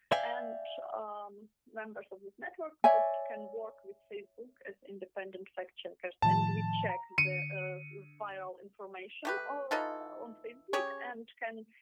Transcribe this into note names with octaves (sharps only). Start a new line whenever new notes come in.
D5 E5 F5 G5 G#5
C#5 D5 E5 G#5
A2 D#3 F3 A5
A#5
D3 C#7 D#7
A3 G4 B4
E3 D#4 F4 A4
C#4 G4 G#4 C#5